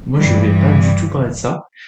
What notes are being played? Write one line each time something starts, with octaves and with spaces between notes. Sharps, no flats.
G2 E3 G3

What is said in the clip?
Moi, je vais pas du tout parler de ça.